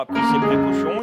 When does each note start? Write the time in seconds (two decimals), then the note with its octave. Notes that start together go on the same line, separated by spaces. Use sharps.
0.09 F#2
0.15 A#3 A#4
0.29 D3
0.42 G#3 G#4
0.49 F#2
0.69 F#3